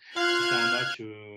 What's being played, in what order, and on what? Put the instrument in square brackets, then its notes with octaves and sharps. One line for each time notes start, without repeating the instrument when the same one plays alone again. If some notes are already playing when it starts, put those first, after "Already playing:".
[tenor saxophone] F4 [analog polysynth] F5 [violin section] F6 F#6 G#6